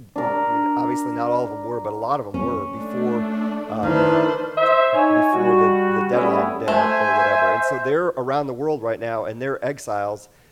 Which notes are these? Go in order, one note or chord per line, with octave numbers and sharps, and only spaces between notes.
D4 A#4
C#4
A3 D4
D#3 D4 E4 B4 C5 F6
C5 E5
D#4 C#5 G#5
G3 F#4
G3 A3 B3 C#4 E4 G#4
A3 C5 E5 G#5